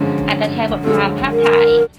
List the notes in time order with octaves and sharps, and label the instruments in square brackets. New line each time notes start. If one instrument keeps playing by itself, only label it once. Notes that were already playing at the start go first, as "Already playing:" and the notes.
Already playing: [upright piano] F#2 D3 F3 G#3 C#4
[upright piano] F#2 D3 F3 G#3 C#4 [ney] A4
[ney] A#4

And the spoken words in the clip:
อาจจะแชร์บทความภาพถ่าย